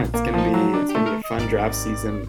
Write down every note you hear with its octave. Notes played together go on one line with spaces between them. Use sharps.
A#3
F3
F#3
D4
A3